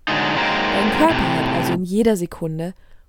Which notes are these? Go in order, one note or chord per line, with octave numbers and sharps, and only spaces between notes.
D3 F#3 G#3 A3 D#4
F#3 G#3 A#3 C4 D#4 A#4
A2 C3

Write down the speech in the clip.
Dein Körper hat also in jeder Sekunde